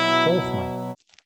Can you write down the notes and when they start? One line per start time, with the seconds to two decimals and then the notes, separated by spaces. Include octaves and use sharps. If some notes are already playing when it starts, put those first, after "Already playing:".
Already playing: B2 F#3 E4